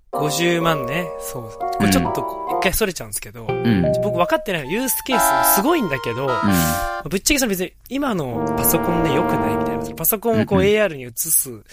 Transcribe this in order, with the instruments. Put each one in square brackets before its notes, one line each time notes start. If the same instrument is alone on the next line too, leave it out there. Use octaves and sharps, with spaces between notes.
[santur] G3 A#3 C4
C#5 D#5
F#4 F5
G3 E4 A#5 B5
F3 A#4 F#5 C6
[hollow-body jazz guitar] B1 F3 G4
[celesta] D#5
[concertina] A5
C#4 E4 E5 F5 G5 A5
A#4 C6
E4 E5 A#5 D#6 F6
F4 D5 F5 G5
[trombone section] D#2 A2 D#3 A#3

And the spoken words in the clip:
50万ね。そう。これちょっとこう一回それちゃうんですけど、うん。僕分かってないのはユースケース、まあ、すごいんだけど、うん。まあぶっちゃけその別に今のパソコンで良くないみたいな。そのパソコンをこう AR に移す